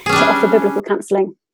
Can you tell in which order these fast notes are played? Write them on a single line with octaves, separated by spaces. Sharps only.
G#4 C#4 D4 G3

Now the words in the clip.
to offer biblical counselling